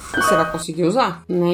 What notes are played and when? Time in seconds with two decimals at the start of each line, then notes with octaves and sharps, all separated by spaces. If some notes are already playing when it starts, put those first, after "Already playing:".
0.14 G6
0.17 F#6
0.21 C#6
0.24 D#6
0.27 D#5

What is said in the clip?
E você vai conseguir usar, né?